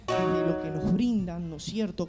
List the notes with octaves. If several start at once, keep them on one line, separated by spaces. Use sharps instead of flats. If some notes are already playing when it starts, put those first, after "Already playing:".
F#3 D#4 F#4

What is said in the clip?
desde lo que nos brindan, ¿no es cierto?